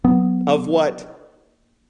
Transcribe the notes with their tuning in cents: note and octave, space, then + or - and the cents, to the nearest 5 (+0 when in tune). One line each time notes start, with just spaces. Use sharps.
F#3 -10 B3 +0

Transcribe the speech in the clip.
of what